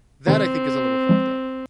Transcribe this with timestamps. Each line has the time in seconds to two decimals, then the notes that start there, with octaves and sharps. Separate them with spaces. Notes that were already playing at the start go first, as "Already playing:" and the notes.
0.27 C3 D#3 A#3 C4
1.09 F3 G#3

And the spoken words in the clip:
that I think is a little fucked up.